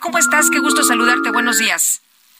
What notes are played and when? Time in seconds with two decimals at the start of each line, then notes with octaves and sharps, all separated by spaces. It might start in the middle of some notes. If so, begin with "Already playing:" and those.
0.08 B3
0.18 F6
0.24 B3
0.29 E6
0.38 E4 F6
0.53 C4
0.69 A4 D6
0.80 E4 D#6
0.90 E6
0.99 F#4 F6
1.15 C#4
1.29 A4 A6
1.43 D#4 G#6
1.50 G6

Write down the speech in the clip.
¿Cómo estás? Qué gusto saludarte. Buenos días.